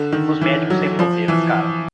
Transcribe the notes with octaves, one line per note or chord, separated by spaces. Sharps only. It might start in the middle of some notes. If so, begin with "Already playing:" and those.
Already playing: D3
D#3
E3
F#3
F3
E3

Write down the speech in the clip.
para os médicos sem fronteiras, cara.